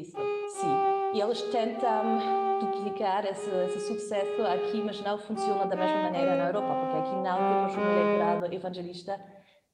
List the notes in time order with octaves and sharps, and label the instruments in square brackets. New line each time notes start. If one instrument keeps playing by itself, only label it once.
[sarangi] G#4
G4
G#4
G4
G#4
G#4
G4
D#4
C#4
C4
G3
G#3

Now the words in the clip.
Isso, sim. E eles tentam duplicar esse, esse, sucesso aqui, mas não funciona da mesma maneira na Europa, porque aqui não temos um eleitorado evangelista